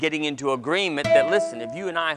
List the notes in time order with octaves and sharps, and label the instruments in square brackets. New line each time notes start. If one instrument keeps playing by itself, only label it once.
[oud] E4